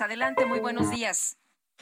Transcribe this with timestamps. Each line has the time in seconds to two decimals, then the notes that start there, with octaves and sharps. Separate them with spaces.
0.22 E5
0.37 C5
0.54 A3
0.79 G#2